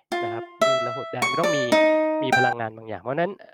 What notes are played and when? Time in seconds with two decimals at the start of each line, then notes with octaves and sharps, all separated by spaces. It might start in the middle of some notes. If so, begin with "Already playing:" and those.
0.12 F4
0.61 E5
1.22 C#6
1.43 D5
1.72 D#4
2.32 G5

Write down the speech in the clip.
นะครับ ยืดและหดได้ไม่ต้องมีมีพลังงานบางอย่าง เพราะนั้น